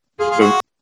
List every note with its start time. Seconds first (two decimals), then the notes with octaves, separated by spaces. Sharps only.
0.19 F4 G#4
0.30 F4
0.40 F#4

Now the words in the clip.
the